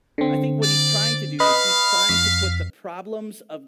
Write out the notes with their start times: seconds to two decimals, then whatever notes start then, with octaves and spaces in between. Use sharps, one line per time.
0.18 D3 C4
0.63 D5
1.40 B4 D#5 F5 B5
2.09 F2 B6